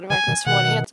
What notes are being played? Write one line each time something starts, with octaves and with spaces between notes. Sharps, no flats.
C#3 E3 G#5
B2 D#3
B2 D#3 F#5